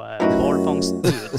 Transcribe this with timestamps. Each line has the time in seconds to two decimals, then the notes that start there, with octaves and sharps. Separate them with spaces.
0.20 F#2 E3 A3 D#4 F4 F#4